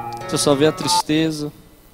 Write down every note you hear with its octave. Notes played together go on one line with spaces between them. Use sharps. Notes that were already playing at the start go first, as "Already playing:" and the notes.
Already playing: A#2 G#5
F#3
F#3
F3 A5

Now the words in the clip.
você só vê a tristeza,